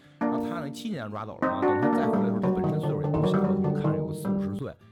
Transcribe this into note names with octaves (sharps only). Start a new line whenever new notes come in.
A#3 D4
C4 D#4
D4 F#4
A#3 D4
A#3
A3
G3
F#3
D#3
D3
D3
D#3
F#3
G3
F#3
D3
D#3
G3